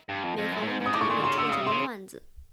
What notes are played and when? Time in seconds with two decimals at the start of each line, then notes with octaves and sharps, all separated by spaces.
0.09 G2
0.23 F2
0.38 F2
0.52 F#2
0.62 A2
0.67 G#2
0.80 G#2
0.86 D#6
0.94 A2 D6
1.01 C#6
1.09 A#2 C6
1.17 D3
1.24 C#3 C6
1.38 D3 E6
1.49 C#3 D#6
1.61 C3
1.67 C6
1.72 C#3